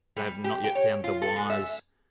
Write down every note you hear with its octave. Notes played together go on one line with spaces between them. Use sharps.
G3
G4
G5
C#5
F4
A4
G#3
E5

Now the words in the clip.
They have not yet found the wise